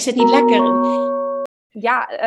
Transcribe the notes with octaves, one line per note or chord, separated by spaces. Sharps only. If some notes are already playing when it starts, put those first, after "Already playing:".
B3 F#4 A#4 A#5
C#5 C#6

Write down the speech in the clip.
zit niet lekker? Ja,